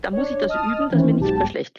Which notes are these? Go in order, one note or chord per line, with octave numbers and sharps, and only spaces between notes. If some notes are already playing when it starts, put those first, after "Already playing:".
D4 C#5
D#5 A5 D#6 F6
D#3 E3 C4 C#4
B1 G#2 G4 A5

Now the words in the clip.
da muss ich das üben, dass mir nicht mehr schlecht